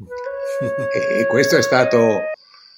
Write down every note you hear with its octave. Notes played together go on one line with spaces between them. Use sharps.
B4
C#5
D#5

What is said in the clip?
E, questo è stato,